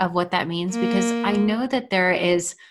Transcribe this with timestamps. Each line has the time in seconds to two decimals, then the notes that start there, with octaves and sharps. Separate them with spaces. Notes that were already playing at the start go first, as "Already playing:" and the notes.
0.71 A#3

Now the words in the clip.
of what that means? Because I know that there is,